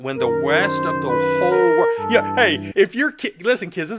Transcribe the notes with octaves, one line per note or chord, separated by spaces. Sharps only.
F#2 D#3 A#4
C5
B4
A#4
G2 E3 A4